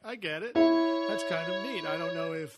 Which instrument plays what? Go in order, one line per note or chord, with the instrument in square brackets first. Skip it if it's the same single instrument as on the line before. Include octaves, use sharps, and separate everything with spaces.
[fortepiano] E4 [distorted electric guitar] C#5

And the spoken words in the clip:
I get it. That's kind of neat. I don't know if